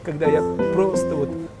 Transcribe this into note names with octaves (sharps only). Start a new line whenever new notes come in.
F2 A4
E3 G3 B4
F2 C5
E3